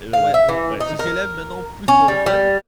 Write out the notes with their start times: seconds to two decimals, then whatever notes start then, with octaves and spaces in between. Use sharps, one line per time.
0.13 F5
0.34 E5
0.49 E3
0.80 D#4
0.99 A#4
1.88 C#4
2.08 G3
2.26 G3